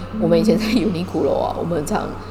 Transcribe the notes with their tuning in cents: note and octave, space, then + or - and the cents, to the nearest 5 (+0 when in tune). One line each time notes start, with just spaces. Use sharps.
A3 -25